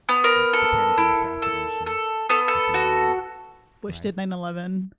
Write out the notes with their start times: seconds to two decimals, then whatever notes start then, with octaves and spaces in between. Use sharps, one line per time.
0.09 B3
0.24 A#4
0.53 A4
0.98 E4
1.42 A4
1.86 A4
2.29 B3 A4
2.48 A4
2.74 F#4